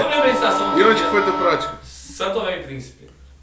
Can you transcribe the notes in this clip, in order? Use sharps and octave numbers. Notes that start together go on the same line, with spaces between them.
D3 E5 A#5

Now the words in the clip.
a minha meditação E onde dia. que foi tua prática? São Tomé e Príncipe.